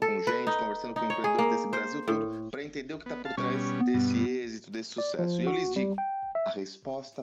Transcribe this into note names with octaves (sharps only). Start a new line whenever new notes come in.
A4
B4
D#4
D#4
C#5
G#4
A#3
C5
A2
B3
F5 A5
B2 G3 C#4 C#6
B3
G2 B2
D5
F3
F#4
G3
G5
E5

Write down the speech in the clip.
com gente, conversando com empreendedores desse Brasil todo para entender o que está por trás desse êxito, desse sucesso. E eu lhes digo, a resposta